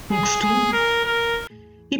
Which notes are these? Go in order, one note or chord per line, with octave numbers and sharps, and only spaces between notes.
G#4
G#4
A#4
A#4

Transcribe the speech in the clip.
um costume? E